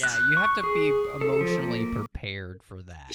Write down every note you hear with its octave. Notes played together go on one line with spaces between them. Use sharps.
F#6
C#6
G#4
A4
F3
A#3